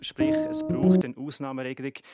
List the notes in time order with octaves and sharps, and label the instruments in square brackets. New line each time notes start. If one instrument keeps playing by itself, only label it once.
[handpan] D#4
F3
F#3